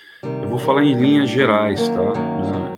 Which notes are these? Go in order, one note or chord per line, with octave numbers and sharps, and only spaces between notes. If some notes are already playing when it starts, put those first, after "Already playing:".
C3 D#3 G3
C3 D#3 G3
A2 G3 D4
A2 G3 D4
F#2 D#3 F#3 A#3
F#2 D#3 F#3 A#3
D#3 F#3 C4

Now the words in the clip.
Eu vou falar em linhas gerais, tá? Né?